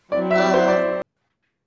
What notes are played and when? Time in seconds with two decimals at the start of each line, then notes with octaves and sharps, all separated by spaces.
0.12 F#3 C4 E4 D5
0.31 E5
0.40 D5
0.54 C5
0.68 D5